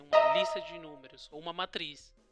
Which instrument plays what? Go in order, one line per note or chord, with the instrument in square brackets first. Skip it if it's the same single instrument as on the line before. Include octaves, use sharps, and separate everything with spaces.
[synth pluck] D#5 E5 A#5 D#6